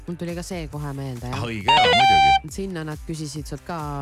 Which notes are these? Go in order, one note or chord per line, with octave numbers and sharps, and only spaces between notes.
A#5
F#5
B4
F5
G5